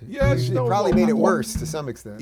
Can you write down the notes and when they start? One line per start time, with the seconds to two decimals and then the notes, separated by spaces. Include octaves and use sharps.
0.21 B2 C#4
0.92 A3
1.55 D#3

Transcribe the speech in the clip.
Yes, Usually no, it probably no, made it well- worse to some extent.